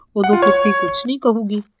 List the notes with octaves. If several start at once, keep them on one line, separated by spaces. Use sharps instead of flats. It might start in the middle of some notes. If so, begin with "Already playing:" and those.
F#5
F4
C#5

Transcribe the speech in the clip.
ਉਦੋਂ ਕੁੱਤੀ ਕੁਝ ਨਹੀਂ ਕਹੂਗੀ?